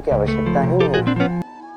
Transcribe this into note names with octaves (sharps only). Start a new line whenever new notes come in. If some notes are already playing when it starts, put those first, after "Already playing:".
C#2
A3
F3
C3
F3 G4 A4
F#4 G#4
A#2
C4 D4
F3 B3 C#4